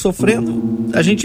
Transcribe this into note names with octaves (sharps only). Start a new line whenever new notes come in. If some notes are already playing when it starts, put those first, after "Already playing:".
B2
A#2
A2